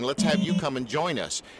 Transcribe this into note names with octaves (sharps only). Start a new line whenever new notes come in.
G3 A3
F#3 G#3
F3 G3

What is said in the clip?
Let's have you come and join us.